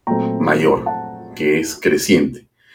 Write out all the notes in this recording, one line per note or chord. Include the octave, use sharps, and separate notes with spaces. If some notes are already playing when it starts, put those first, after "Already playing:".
A#2 F#3 A3 C4 G5 A#5
F#5 A5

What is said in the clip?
mayor, que es creciente.